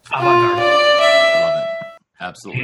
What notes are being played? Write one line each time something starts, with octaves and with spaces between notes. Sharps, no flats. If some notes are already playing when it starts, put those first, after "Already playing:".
F4
D5
E5